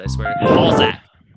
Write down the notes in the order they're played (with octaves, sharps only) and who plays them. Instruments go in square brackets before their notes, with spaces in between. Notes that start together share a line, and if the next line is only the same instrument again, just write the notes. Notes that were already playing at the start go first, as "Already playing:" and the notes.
[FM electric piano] C2
F5
C5
A4